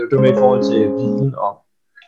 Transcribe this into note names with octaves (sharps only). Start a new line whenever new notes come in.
G#3 C5
C#5
G#4 C5
C#4
G#3